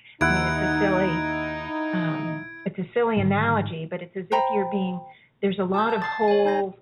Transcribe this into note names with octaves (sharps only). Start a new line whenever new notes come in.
D#2 D#4 E4 F#5 G#6 D7
G#2 D3 D#3 G3
C5 G5 A#5 B5
A5 E6 G6
A5
A6 C7
C#5 G#5
D#4 G6 A#6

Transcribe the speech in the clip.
I mean, it's a silly um, it's a silly analogy, but it's as if you're being there's a lot of holes,